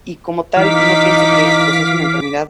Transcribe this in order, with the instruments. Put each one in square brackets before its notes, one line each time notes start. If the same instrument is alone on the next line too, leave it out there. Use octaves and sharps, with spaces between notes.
[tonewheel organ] E3 F5 [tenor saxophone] D#4 [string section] D6 B6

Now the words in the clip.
Y como tal no pienso que o sea es una enfermedad